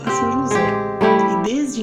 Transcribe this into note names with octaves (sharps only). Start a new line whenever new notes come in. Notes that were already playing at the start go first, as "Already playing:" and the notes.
C4 G4
G#3 G4
G3 A3 E4 G4